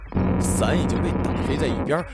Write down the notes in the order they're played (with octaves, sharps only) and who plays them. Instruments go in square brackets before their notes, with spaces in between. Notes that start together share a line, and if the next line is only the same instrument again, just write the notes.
[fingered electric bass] E1 F#2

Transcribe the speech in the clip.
伞已经被打飞在一边。